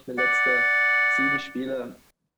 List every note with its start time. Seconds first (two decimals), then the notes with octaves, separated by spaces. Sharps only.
0.18 D5 F#5